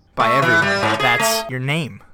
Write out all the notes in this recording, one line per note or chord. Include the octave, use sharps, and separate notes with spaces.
A3
E3
G3
G#2
G#4
A3